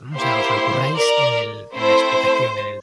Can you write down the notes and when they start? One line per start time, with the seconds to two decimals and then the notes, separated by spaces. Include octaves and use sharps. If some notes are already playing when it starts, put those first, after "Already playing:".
0.15 A#3 E4 G4 C5
0.95 A#4 D5
1.74 A3 C4 E4 C5